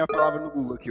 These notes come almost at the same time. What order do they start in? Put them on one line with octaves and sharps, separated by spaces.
A4 D#5 B4 E5